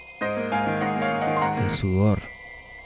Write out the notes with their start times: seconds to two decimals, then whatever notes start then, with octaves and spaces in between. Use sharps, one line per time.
0.21 G#2 C5 D#5
0.37 A#3
0.52 G#2 F5 G#5
0.67 D#3
0.81 G#2 D#5 F#5
0.96 A#3
1.01 C#5 F5
1.11 G#2
1.21 D#5 F#5
1.27 D#3
1.36 C6
1.41 G#2 F#5 A#5
1.57 A#3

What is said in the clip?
El sudor